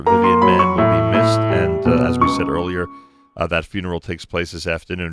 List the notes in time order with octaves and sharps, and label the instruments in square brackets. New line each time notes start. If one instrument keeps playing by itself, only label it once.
[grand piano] A#3 A#5
C6
F#3 B5
C#6
A2
A2
G3
B2
C#2 C#6